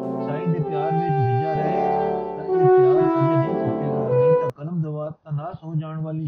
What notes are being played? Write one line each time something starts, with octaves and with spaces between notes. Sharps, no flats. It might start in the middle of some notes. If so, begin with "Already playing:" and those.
Already playing: C3 F#3 A3 C4
A4
G4
D2 D3 F#3 A3
F#4
E4
F#2 D3 A3 C4 G4
B4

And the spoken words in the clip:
ਸਾਈਂ ਦੇ ਪਿਆਰ ਵਿੱਚ ਵਿਝਾ ਰਹੇ, ਤਾਂ ਇਹ ਪਿਆਰ ਕਦੇ ਨਹੀਂ ਟੁੱਟੇਗਾ, ਨਹੀਂ ਤਾਂ ਕਲਮ ਦਵਾਤ ਤਾਂ ਨਾਸ ਹੋ ਜਾਣ ਵਾਲੀ